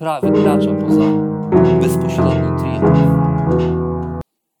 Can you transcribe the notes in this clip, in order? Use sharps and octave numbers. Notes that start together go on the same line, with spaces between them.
G2 D#3 G3
G#3
G3
G#2 D#3
F2 C3 E3 F#3
F2 C3 D#3
E2 C#3 E3 G#3
E2 B2